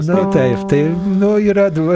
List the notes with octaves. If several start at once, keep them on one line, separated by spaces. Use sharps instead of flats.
G3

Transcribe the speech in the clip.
Na nu, taip, tai nu, yra,